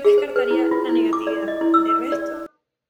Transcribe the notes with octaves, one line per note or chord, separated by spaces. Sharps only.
G#4
C5
B4
E4
F4
E4
D6
D5
D#5
E4
E6
D5